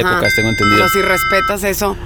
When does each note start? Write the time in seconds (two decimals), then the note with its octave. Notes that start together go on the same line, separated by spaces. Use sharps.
0.25 G6 C7
0.62 E6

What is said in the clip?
Épocas, tengo entendido. O sea, si respetas eso.